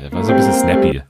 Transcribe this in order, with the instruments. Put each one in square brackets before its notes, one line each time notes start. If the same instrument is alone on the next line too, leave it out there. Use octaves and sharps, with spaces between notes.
[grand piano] A#3
A3
[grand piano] G3 [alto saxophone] C4
[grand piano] A#3
A#3
A3
G3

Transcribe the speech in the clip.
Der war so ein bisschen snappy.